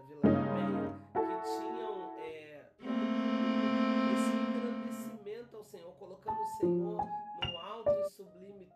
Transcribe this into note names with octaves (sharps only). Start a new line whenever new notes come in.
G2 C#3 G#3 A#3 C#4 D#4
E4 F#4 A4
A3 A#3 C4
A5
F3
G#5
F7
D5